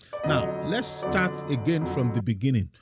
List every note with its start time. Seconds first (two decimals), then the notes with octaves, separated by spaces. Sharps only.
0.13 D5
0.23 F2 D3 F#3 D#5
1.02 F2 D3 F#3 D5
1.81 F2 D3 F#3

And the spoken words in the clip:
Now, let's start again from the beginning.